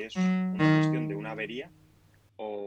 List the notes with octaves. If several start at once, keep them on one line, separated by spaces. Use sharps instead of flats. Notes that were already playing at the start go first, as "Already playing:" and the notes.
F#3
D#3